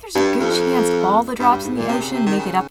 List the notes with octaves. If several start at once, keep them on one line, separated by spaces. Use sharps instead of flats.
G2
F2
G2
G2
G#2
A#2
C3
C#3
C3
D#3
C#3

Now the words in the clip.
there's a good chance all the drops in the ocean make it up